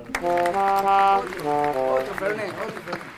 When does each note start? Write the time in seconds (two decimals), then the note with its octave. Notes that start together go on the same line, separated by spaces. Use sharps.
0.22 F3
0.53 G3
0.83 G3
1.43 D3
1.73 C3